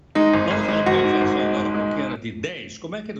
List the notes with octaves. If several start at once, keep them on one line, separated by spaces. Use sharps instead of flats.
G#3 D#4
G#1
G#1
G#3
G#1 F#4
G#2
G#1
G#3
G#2
G#3